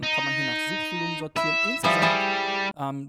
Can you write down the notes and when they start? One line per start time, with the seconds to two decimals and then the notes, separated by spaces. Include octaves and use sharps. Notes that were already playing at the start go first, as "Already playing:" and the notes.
0.03 D#4
1.36 E4 E5
1.84 F3 G3 E4 G#4
2.02 E4 G#4 A4